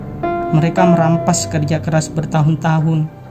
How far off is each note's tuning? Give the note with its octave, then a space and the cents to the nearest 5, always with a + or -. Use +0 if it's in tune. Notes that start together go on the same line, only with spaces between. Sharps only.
F4 -20
E4 +35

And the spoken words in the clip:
Mereka merampas kerja keras bertahun-tahun,